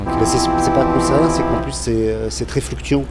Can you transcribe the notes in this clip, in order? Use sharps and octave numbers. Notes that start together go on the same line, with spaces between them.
B2 E3 F3 C4 E4 G4